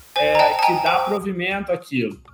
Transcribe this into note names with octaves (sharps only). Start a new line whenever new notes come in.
C5 G#5
A#5
D#5 G5 A5
A5
G5 G#5 A#5
C5 G5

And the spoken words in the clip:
é, que dá provimento àquilo.